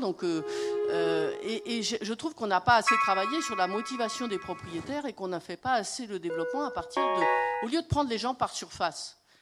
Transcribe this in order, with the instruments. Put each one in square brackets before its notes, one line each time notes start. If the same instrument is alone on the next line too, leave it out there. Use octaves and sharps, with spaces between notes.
[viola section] F4 G#4
[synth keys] C#6 E6 G#6 B6 C#7 D#7
[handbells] B4
F#4 C#5 D#5 G#5 A#5 C#6
B4 G#5 A#5 A#6 B6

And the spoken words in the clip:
Donc, euh, et, je, trouve qu'on n'a pas assez travaillé sur la motivation des propriétaires et qu'on n'a fait pas assez le développement à partir de. Au lieu de prendre les gens par surface,